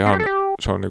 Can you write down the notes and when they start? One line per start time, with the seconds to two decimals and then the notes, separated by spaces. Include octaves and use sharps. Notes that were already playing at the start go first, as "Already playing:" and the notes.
0.06 C4
0.13 G4
0.20 A4
0.26 G4